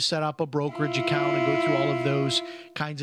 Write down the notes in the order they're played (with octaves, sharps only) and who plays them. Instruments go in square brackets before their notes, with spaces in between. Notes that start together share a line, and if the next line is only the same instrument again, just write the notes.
[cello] E4 F4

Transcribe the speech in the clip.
set up a brokerage account and go through all of those kinds